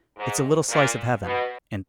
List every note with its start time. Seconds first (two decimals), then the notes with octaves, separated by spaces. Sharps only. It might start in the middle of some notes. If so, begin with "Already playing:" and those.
0.17 G#2
0.69 A#2
1.23 B2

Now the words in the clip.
it's a little slice of heaven, and